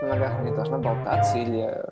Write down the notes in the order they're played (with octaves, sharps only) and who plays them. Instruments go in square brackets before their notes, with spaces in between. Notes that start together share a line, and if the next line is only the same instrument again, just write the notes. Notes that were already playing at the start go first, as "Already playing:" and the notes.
Already playing: [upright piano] D5
[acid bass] G#2
A#2
C3
D3
D#3
C3
[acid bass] G#2 [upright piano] F5